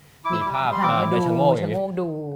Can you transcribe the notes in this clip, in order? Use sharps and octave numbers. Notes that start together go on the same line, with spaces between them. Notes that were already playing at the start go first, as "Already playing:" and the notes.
E4 D6
E6
D6
G3
D6
G3
C6
C4 D6
E4
G3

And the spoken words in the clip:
มีภาพผ่นมามาไปดูชะโงกอย่างชะนี้โงกดู